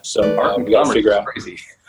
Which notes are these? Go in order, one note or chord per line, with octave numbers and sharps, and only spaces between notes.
E3 A3 B4 D5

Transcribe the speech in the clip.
So Art uh, and we got to commerce figure out crazy.